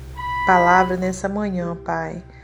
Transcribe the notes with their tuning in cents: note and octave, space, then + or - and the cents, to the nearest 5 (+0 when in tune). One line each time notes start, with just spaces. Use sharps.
B5 +0